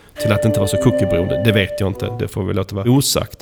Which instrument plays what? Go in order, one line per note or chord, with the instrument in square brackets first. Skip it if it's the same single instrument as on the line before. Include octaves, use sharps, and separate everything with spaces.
[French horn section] D3 D4 [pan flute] D5
[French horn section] D3 D4
C3 C4
B2 B3